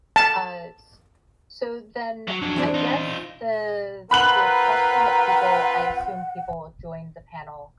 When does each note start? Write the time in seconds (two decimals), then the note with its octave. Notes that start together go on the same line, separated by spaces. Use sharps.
0.16 A5
2.28 F#3
2.42 F2 F#3 D4
2.56 E3 C4 D5
2.74 D#4 F4
4.11 C4 F4 A#4 B4 F#5 B5 F#6 F#7